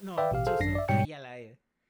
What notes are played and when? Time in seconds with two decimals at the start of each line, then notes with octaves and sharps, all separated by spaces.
0.17 B4 D5 E5 F5 G5
0.31 A1 B2 G4 F5
0.47 G#4 A4 C5 F5
0.60 G#1 F#2 D4 A#6 C7
0.75 D5 E5
0.89 G#2 B2 G3 C#5 G5 C#7